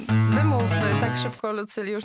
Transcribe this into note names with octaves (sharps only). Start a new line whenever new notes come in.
A2
G#2
F#3
E3
D3
C#3
B2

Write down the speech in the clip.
wymów tak szybko, Lucyliusz.